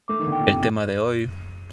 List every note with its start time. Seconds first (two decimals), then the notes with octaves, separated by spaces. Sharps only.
0.08 A3 D6
0.19 D#3
0.27 D3
0.32 G5
0.39 A#2
0.45 C3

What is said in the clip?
El tema de hoy,